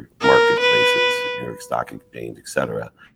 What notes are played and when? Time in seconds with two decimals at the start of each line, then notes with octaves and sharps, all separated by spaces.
0.21 A#4
0.59 B4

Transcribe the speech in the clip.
marketplaces, New York Stock Exchange, et cetera.